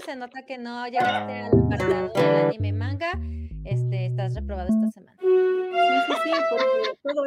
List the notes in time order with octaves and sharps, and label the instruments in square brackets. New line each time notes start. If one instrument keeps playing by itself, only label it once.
[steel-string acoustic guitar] F2 G#2
[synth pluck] E2 A2 C3
[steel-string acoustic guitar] F#3
D3 E3 G3
[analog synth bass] G2
D#2
G#1
B2
C#2
A3
[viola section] F#4
F5
E5
C5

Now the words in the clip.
Se nota que no llegaste al apartado del anime manga. Este, estás reprobado esta semana. Sí, sí, sí, porque todo